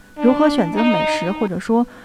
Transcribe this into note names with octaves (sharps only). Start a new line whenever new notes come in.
D4
D#4